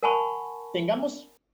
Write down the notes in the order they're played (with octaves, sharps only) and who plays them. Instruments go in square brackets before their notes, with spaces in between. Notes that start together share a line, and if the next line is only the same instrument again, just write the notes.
[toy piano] A#4 F#5 G#5 A5 B5 C#6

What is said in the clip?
tengamos,